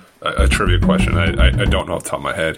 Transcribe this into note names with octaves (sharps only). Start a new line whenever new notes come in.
C2
A#3
F#1
F#3
A1
F#2
C#2
B1
A#1
C#2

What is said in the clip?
a, a trivia question. I, I, I don't know off the top of my head.